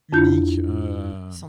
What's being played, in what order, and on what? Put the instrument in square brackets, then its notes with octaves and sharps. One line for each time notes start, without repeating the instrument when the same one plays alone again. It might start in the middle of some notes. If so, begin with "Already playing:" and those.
[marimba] F2 D4 E4 F4 G6